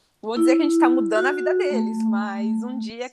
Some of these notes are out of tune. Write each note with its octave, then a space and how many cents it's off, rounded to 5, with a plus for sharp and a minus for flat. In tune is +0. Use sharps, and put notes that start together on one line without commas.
E4 +10
F#4 -15
A3 +15